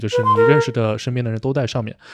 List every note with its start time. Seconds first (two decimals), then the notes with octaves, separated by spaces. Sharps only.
0.13 B4
0.25 C6
0.36 A#4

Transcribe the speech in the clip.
就是你认识的身边的人都在上面。